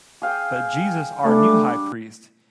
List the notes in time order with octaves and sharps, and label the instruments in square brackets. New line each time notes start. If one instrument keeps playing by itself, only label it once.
[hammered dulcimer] G#4 F5 G5
[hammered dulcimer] G3 D4 [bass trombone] A3